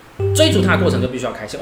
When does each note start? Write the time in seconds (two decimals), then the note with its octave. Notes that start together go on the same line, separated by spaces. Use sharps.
0.19 G2 G4
0.52 F#3 B3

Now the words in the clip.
追逐它的过程就必须要开心。